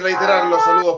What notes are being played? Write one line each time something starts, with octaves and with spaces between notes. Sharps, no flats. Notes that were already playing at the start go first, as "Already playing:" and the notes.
C4 D#4 F#4 G#4
A4